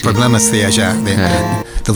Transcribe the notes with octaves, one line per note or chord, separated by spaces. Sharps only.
A2 A#4
G#2 F3 C4 E4